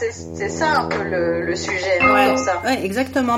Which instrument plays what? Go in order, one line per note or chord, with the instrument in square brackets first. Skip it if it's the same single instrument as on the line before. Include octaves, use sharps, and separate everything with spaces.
[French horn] E2
[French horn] C4 [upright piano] D#6 C7 E7